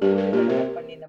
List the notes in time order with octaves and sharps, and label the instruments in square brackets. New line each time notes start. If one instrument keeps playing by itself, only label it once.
[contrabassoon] G2 [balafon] G4
[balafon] A#4
[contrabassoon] A#2 [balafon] G4
[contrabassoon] C3 [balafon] A#4